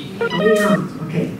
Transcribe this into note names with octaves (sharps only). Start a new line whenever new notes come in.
A#4
B5
D#5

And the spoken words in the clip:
同意哈，OK。